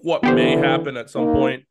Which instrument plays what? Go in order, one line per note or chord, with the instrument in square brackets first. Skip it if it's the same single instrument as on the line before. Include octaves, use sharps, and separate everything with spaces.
[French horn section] D3 E3 [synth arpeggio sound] B3 G4 C5
[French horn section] A#3 D#4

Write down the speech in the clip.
what may happen at some point,